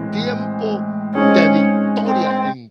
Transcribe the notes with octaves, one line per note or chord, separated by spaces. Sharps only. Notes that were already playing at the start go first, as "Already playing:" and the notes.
Already playing: A2 E3 G#3 C4
G#3 C4 C#4 D#4 G#4
C4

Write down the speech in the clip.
tiempo de victoria en